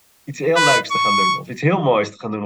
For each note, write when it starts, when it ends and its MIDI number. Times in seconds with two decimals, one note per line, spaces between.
0.56 0.78 71
0.92 1.38 85